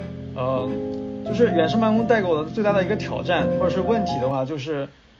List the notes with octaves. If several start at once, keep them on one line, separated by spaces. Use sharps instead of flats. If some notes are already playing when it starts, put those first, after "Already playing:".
Already playing: F2 C3 G#3 D5
G#2 G#3 C4
B1 B2 G#3 C4 E5
F5
E5
F1 F2 C3 E3 A3 D5
E2 C3 F3
F2 D3 F3 B3 C5
D5
F5
B2 A3 G#5